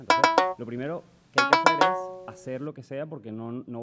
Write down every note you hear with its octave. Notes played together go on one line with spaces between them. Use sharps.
E4
E4
F#3
C#4
E4
E4
F#3